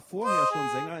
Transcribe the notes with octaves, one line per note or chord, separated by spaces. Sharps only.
C5 D#5
G#4